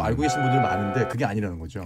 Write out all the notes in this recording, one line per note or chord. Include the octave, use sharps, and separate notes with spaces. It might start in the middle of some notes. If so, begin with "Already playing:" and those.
B2 A3 C4 F#5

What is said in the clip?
알고 계신 분들 많은데 그게 아니라는 거죠.